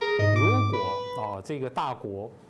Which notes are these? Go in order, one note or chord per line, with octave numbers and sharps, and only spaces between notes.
G#4 A#4
G#2 D#5
D6
B4 B5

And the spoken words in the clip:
如果啊，这个大国